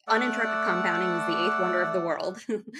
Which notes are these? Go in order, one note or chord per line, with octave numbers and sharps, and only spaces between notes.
A3 D5 F#5 E6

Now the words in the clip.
uninterrupted compounding is the eighth wonder of the world.